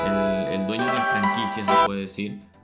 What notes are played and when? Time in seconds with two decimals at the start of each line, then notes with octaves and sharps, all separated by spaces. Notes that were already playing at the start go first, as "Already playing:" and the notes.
Already playing: E4 G#4 B4
0.79 G4 C#5 G5
0.88 E5
0.96 G5
1.23 B5
1.68 E4 G4 B4 B5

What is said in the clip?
el, dueño de la franquicia, se puede decir,